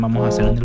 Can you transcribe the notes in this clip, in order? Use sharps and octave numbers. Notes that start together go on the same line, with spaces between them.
F3 G#3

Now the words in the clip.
vamos a hacer en el